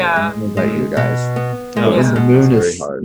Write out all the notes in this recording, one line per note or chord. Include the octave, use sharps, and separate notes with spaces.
G#3
G#3
B2
B3
G#3
B2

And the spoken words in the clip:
me. I don't know about you guys. When it's, the moon is hard.